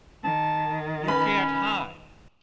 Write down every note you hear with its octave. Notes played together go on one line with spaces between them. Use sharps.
D#3 A5
C#4 B4 B5